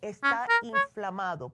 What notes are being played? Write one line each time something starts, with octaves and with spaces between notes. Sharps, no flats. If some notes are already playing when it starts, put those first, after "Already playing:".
C#4
A#4
C#5